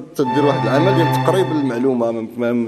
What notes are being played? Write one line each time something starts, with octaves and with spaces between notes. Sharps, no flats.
C3 A5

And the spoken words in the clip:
تدير واحد العمل ديال تقريب المعلومة.